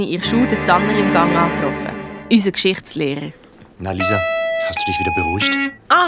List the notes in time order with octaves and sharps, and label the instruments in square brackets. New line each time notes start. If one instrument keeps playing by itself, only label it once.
[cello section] D#2 D3 G#3 D4 G4
[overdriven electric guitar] E5
G#5
C#4